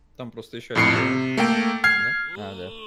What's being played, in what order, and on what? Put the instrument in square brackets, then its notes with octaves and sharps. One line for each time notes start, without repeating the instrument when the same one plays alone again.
[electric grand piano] A#1 F2 A2 C7 C#7
C3
A3 A#3 A4 G5
F6 G#6 C7